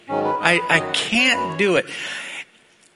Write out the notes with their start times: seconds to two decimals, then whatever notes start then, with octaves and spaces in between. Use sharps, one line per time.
0.09 G#2 D#3 F#3 C#4
0.25 B4
0.40 D#5
0.55 B4
0.71 F#2 D#3 F#3 D#5
0.87 F#5
1.18 C#5
1.33 F#2 F#3 B4
1.49 C#5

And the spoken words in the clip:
I, I can't do it.